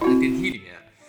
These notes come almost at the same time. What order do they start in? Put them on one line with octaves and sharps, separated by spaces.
E4 F#4 C4